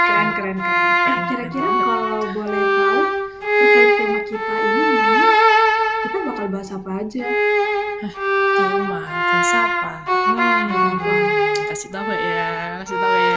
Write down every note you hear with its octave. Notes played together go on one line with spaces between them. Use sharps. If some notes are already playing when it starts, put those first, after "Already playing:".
Already playing: F4
F4
F#4
G4
G#4
A4
G#4
G4
F4
F#4
F4
F#4
G#4
A4
A#4